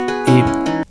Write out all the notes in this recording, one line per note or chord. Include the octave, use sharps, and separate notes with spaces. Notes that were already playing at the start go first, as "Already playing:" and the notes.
Already playing: B3 F#4
G#4 B4
G#3 C#4 E4
C#4
E3 D#4